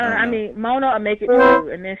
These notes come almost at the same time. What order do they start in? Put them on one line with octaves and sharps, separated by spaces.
B3 C4 C#5 C5 E4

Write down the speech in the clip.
don't know. I know. mean, Mona will make it true, and then